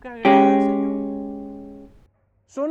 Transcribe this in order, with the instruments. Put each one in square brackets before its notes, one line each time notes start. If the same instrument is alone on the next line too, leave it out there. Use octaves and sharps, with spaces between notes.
[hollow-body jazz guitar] G#3 C#4 G4